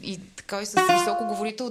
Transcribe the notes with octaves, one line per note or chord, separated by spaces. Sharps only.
F#4
F4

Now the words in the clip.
и така и с високо говорител